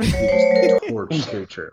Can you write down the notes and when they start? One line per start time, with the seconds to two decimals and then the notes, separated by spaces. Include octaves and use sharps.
0.13 F#3 C#5
0.28 A3 C5
0.42 C#5
0.51 F#3 A#4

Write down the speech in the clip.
he just torched Kuchar.